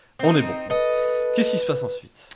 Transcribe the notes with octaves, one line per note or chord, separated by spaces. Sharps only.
C4 D#4
A4 B4 D#5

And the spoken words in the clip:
On est bon. Qu'est-ce qui se passe ensuite?